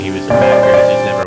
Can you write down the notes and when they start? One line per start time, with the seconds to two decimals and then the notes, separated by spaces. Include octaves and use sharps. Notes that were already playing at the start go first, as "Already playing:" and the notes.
Already playing: C3 G3 D4
0.30 A#2 G3 C4 D5
0.41 C5
0.52 D5
0.63 C5
0.74 D5